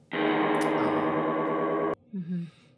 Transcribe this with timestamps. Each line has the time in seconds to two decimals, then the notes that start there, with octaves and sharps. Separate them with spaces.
0.13 E2 D#3